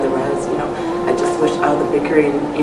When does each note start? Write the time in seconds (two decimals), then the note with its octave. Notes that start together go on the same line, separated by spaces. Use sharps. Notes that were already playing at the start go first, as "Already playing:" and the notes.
Already playing: F4
0.77 F4
0.83 E4
0.92 F4
1.97 D4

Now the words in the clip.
the res, you know. I just wish all the bickering, you